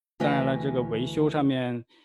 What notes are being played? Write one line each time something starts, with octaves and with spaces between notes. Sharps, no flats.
D2 E3 C#4 B4 D#5 G5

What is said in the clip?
当然了，这个维修上面，